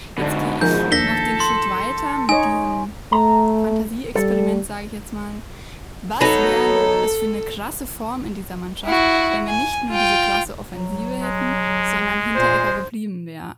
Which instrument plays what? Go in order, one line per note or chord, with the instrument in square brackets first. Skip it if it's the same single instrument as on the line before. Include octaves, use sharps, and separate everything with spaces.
[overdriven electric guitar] G#2 B2 [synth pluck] D3 D4
[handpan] F3 D#4 [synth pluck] G#4 A#4 [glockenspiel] G6
[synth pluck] D#2 A#3 D4 [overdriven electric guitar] A4 [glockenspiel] A#6 B6 G7
[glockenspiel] C6
[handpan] D#4 C#5 [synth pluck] D#5 D#6 [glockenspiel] G#5
[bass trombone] A3 [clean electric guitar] A#5
[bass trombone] G3 [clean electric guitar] A4
[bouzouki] F#3 B3 D#4 [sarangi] A4
[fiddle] E4 F#4
G#5
F4 G5
[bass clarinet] F#3
[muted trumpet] G#3
[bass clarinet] A#2 [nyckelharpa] C5